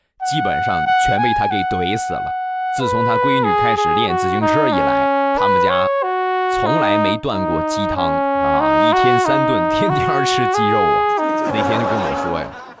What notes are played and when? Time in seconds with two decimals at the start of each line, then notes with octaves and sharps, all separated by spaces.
0.22 F#5
0.86 F#5
1.18 G#5
1.51 F#5
2.80 B4
3.44 G#4
3.77 G#4
4.09 F#4
4.41 D#4
4.73 C#4
5.38 B4
5.70 C#5
6.03 F#4
6.66 D#4
7.32 D#4
7.96 C#4
8.60 D#4
8.93 F#4
9.26 D#4
9.90 F#4
10.55 G#4
11.18 D#4
11.50 C#4